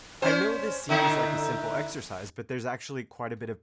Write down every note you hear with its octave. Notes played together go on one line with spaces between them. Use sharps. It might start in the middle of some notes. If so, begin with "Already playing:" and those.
C#4 C5
D3 D#4 E4